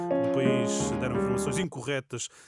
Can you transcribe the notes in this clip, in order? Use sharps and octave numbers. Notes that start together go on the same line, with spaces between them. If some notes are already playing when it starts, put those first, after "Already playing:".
Already playing: F3
C#4
G#3
D#2
G3